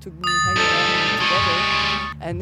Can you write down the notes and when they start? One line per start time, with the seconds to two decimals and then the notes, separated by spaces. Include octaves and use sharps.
0.24 D#6 A6
0.56 G#2 G3 A4
1.21 G3 G#3 C#6